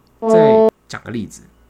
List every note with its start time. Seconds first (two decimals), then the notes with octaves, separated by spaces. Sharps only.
0.23 A3